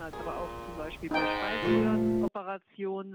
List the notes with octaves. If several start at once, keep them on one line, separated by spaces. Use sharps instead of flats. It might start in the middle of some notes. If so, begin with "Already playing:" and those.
A#2 G#4
G#2 D#4 G5
A#2 F3 G3 A3 F4